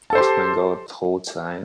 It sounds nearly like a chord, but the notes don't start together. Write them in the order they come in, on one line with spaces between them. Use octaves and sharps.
A5 A4 C5 C6 G4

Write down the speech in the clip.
Ach mein Gott, Rotwein.